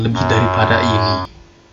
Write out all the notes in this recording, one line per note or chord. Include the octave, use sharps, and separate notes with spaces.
F#2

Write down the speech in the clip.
lebih daripada ini.